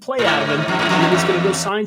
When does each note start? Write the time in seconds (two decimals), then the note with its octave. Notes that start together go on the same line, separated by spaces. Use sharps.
0.19 A2
0.24 G#2
0.68 F2
0.79 G#2
0.89 F2
1.12 E2